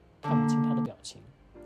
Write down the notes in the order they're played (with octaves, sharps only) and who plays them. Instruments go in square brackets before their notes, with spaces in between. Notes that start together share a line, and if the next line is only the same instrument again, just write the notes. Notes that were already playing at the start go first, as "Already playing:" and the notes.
[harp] D3 A#3